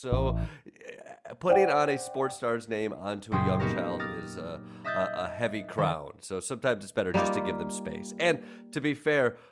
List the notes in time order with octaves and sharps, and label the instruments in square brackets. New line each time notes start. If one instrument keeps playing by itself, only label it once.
[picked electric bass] A1
[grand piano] C5 D5 F#5 G5
[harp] F#1 A#2 F#3 G5 C6 D#6
A#3 B3 D#4 F#4 G4 A#4
D6 D#6 F6 A6 A#6
D#5 E5 D#6 F#6 G6 A6
D#3 A4
[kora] G3 A#3 D#4 F4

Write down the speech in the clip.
So, eh, putting on a sports star's name onto a young child is a, a, a heavy crown. So, sometimes it's better just to give them space. And to be fair,